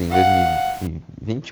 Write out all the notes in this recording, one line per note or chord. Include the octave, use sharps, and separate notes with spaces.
F5 F#5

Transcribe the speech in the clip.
em 2020,